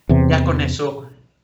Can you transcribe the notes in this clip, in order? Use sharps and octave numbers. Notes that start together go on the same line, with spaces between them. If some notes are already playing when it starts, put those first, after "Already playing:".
E2 C3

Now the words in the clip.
ya con eso